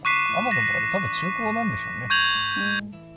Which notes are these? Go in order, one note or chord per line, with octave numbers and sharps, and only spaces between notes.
C#6 D6 F#6 B6 C7 D#7
A#6
C#6 G6 G#6 F7 F#7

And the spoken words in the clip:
Amazon とかで多分中古なんでしょうね。うん。